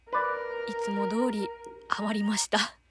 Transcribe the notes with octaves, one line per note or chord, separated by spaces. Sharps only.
A#4 B4 D5
A#5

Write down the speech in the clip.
いつも通り余りました。